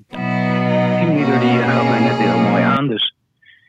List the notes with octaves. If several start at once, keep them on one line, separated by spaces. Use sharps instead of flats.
B2 F#3 B3 E4
D#4
B2 A#3 C#4 F#4
G#4
B2 F#3 A#3 C#4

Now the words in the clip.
Ja. De teamleader die gaf mij net heel mooi aan, dus